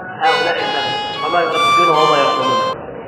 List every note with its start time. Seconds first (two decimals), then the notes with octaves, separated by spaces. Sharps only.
0.24 B4 F#5
0.58 G#4
1.16 C#6
1.53 D6
1.95 D5 C6
2.41 C5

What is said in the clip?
هؤلاء الناس وما يرددونه وما يقولونه.